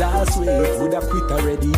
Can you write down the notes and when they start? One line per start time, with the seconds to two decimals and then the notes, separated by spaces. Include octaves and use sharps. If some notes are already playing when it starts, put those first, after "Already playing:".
0.13 F#4
0.31 G5
0.47 C#5
0.59 A#4
0.80 E4
1.11 D#6